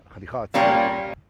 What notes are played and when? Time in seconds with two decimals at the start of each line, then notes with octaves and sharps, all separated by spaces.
0.54 A#2 G3 A#3 C#4